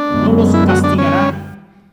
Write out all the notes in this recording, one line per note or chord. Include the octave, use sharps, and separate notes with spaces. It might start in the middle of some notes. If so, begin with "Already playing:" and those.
Already playing: D4
F#2 D3 G#3 B3
E4
F#4
D4
C#4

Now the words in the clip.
no los castigará,